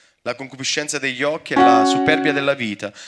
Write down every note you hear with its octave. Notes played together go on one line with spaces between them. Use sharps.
C#4 F#4 F#5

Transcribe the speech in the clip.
la concupiscenza degli occhi e la superbia della vita,